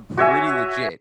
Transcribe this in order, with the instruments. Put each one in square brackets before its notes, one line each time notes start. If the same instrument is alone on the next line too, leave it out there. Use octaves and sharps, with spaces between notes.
[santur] F#4 C#5 E5 G#5